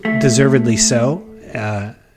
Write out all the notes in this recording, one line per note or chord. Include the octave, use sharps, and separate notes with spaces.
A3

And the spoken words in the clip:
deservedly so, uh,